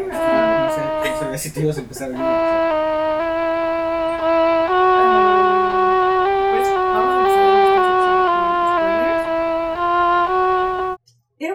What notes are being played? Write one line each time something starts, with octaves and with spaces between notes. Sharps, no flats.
E4
D#4
E4
D#4
E4
E4
F#4
F#4
G4
F#4
G4
F#4
F4
E4
E4
F4
F#4